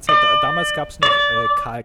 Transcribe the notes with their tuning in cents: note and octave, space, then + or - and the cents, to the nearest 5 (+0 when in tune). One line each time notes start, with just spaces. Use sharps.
D5 +35
D5 -25